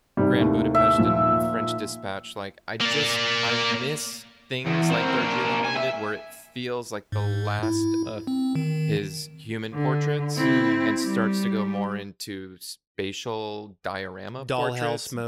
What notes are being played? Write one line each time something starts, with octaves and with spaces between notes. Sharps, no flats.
G#2 C3 D#3 G3
D#2 A2
E5
A#2 D#3 F3
A#3 D5
E2
C4 A#4
A#3 D4
G#5
E5
G#2
E4
C4
D#3
D3
C4 E4
G3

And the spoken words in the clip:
Grand Budapest and French Dispatch, like I just I miss things like Darjeeling Limited where it feels like the last of his human portraits Mm. and starts to go more into spatial diorama Dollhouse mode.